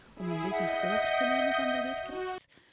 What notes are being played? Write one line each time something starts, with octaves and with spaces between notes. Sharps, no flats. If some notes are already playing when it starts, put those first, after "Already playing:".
E4 G#4
D#5 E5 F#5 G6
F#4